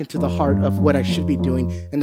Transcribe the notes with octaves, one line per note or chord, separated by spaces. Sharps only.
F2
G2
F#2
F2
F2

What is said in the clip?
into the heart of what I should be doing, and